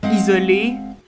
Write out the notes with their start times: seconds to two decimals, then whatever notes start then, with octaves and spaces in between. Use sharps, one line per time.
0.03 G#3 C4 F5 F#5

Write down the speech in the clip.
isolé.